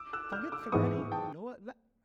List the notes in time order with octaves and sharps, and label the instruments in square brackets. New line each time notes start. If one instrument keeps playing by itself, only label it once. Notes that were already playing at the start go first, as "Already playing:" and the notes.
Already playing: [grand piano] D6 E6
E6 F#6
F6 G6
D6 E6
[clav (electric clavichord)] G#2 E3 G#3 B3 [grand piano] C#6 D#6
[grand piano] G5 A5